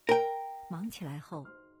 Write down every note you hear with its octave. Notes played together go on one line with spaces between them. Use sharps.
A#4 G5